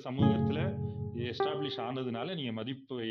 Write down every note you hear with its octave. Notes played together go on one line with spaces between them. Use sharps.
F#2 A2 C#3 G#4
G4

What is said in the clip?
சமூகத்துல எஸ்டாப்ளிஷ் ஆனதுனால நீங்க மதிப்பை